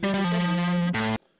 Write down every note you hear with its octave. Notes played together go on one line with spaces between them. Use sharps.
G3
G3
F3
A2